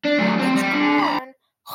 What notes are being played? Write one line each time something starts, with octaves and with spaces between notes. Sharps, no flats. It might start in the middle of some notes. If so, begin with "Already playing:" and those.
D4
F#3 A3
C4
G3
D3
A#5 B5